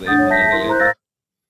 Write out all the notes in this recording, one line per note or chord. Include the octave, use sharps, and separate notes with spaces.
D4 F#5 D#6 G6 A6
C#5
E5 A5 G6 A#6 B6
E4 A#4 C6
C5 A#5 F#6 G6
F5 E6 A6 A#6